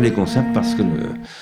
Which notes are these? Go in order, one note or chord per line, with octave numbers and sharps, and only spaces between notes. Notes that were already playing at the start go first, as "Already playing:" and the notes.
Already playing: A3
A#3